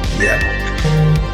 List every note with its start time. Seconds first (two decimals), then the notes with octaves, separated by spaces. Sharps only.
0.20 A6 A#6 E7
0.84 D#3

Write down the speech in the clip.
Ya.